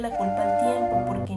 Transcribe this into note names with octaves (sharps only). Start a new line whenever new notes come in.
D4 F5 G5
D4
F4
B2